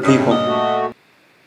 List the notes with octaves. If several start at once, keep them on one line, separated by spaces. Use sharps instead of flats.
G2 C#4 D#5 D#6 B6
A#1 C#3 C4
A#2 D#5
A3 F#4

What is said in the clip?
people.